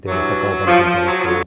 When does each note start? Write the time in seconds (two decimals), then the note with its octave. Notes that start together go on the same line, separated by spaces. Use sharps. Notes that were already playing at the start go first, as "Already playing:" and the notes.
0.08 G2 E3 F#3
0.67 F3
0.87 F3
1.07 F#3
1.21 F3
1.27 D3 F#3